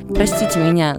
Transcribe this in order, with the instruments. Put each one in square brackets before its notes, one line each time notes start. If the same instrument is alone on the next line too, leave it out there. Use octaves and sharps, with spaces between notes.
[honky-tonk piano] G3
[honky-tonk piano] D3 F3 [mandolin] D4
[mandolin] E5
A4